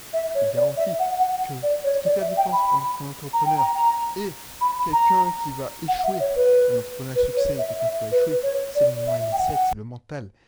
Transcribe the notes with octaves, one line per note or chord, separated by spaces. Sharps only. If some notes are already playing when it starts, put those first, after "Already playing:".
E5
C#5
D5
E5
F#5
F#5
D5
C#5
D5
E5
G5
B5
A#5
G5
A#5
B5
A#5
F#5
E5
C#5
B4
B4
C#5
E5
E5
B4
C#5
D5
E5
G5
F#5